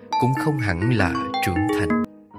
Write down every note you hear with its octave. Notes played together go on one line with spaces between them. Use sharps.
A5
D#4
C#7
E4
C4
C#6
G5
D#4
G#4
A#3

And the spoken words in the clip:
Cũng không hẳn là trưởng thành.